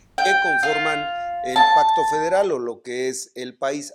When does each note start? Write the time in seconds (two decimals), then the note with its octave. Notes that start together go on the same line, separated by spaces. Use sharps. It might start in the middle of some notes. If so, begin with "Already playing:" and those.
0.18 G5
0.63 F4
1.56 A5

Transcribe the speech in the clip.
que conforman el pacto federal o lo que es el país.